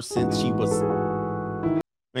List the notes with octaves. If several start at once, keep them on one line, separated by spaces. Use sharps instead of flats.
G#4
A1 G#2 E3 G#3 F#4
B4
A4
G#4
F#4
D#3 E4